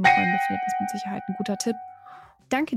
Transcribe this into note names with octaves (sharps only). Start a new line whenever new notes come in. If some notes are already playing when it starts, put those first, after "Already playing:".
F#5 G5 A#6 C7 C#7 D#7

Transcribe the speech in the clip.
ein Coin befindet, ist mit Sicherheit ein guter Tipp. Danke